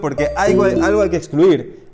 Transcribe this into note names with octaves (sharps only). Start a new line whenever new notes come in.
B1 D5
B2 F#3 B3 F#4
D2 E4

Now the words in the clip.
Porque algo, algo hay que excluir.